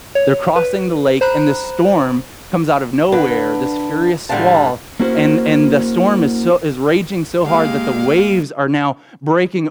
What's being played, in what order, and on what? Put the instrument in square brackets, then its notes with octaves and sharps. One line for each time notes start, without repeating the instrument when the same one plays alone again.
[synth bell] C#5
B4
C5 A#5 B5 F#6
[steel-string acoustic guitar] D3 D4 B4
A2 D3 G3 G#3 F5 A5
[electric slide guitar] A#3 C#4 E4 F#4 C5
[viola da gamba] G#3 A#3 [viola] G4 F5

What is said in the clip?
They're crossing the lake, and this storm comes out of nowhere, this furious squall, and, and the storm is, so, is raging so hard that the waves are now breaking